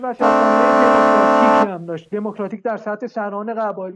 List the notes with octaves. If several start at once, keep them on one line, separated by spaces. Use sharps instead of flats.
A3 C4 D4